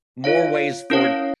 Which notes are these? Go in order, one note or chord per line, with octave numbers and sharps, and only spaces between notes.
F4 C#5 F5
C#4 E4 A#4 C#5 F5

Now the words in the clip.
more ways for